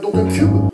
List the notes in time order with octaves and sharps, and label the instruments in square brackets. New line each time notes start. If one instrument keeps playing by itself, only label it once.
[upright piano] F#2
G#1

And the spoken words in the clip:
donc un cube,